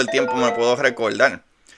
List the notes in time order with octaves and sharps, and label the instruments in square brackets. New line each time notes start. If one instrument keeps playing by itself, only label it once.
[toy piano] E5
B4
A5
A#4
F5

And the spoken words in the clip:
el tiempo me puedo recordar.